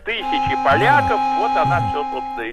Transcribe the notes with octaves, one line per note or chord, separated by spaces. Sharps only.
C4 G#5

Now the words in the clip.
тысячи поляков, да. вот она угу. все, собственно, и